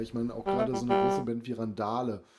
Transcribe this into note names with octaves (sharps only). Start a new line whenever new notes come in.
G3
A3
G3
G3